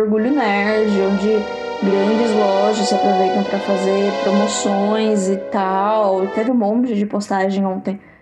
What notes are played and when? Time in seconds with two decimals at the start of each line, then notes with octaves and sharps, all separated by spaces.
0.14 D#3 G3 C4 A#4
0.68 A#2 F3 G#3 C4
1.23 D#3 G3 B3
1.76 D3 F3 G#3 B3 D4 B4
2.31 F#3 A#3 D4 F#4
2.86 G#3 C#4 F#4
3.39 A#2 F3 G#3 B3 D4 C5
3.93 C#3 E3 A3 C#4 B4
4.48 C3 E3 G3 B3
5.03 E3 G#3 C#4
5.57 C#3 F3 A3 C4 F4
6.10 G3 B3 E4 G4 A4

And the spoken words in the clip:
orgulho nerd, onde grandes lojas se aproveitam para fazer promoções e tal. Teve um monte de postagem ontem